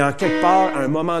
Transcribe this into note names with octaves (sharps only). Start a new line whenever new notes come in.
D#4 B4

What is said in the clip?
en quelque part, à un moment